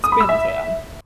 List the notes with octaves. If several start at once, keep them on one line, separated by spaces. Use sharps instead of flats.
D#6
B5
E6
E5